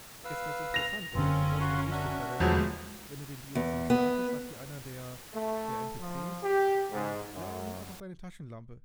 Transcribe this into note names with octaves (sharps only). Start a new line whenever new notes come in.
B4 F5 E6
A#6 F7
F#1 D3 C4 C#4 F4 A#4
F4 F#4 C6
D4 F#4 E5
G1 E2 F3 F#3 G#3 A3 B3
E2
B3
A3
F3
G4
G#2
F#2